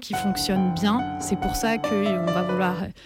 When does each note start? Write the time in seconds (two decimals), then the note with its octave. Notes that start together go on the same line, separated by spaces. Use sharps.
0.13 F#1 F#5
0.35 D3
0.55 F#1 G5
0.78 F#2
0.99 D3 F#5
1.21 F#1
1.42 F#1 F#5
1.63 D3
1.84 G2 D5
2.06 G2 E5
2.27 G1 D5
2.48 D3 B4